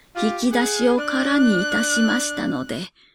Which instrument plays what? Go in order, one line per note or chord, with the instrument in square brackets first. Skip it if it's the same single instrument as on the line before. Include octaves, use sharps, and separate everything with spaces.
[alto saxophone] F4 [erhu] G4
[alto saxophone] G#4 [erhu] F#5
[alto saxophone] D4 [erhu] F#6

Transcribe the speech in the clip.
引き出しを空にいたしましたので、